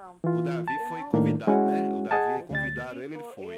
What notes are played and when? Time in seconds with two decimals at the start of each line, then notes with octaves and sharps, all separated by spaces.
0.24 E3 F4
0.68 A5
1.14 A2 D#3 A#3 D4
1.47 G#3 C#4 E4 F#4 F#5
2.11 G#4 D#5 F#5 G#5 A5
2.51 D2 A6